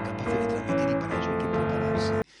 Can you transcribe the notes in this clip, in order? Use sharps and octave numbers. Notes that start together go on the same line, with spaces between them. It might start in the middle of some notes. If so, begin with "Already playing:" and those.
Already playing: A1 G2
A1 A#3
E3 C#4
F2 A3
G1
G1